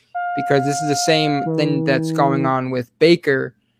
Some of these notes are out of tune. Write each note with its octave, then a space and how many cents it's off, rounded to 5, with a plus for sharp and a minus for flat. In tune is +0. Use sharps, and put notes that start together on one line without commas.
F5 +20
E3 -45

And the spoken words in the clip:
because this is the same thing that's going on with Baker.